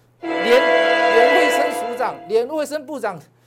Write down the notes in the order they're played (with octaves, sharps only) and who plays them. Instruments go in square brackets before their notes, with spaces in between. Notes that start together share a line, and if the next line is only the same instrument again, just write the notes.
[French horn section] D2 E4 [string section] B4 F5